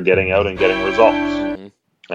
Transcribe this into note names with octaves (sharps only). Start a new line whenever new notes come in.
F2
F#1 E4 C#5 G5
D4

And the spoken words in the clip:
getting out and getting results. Mm-hmm.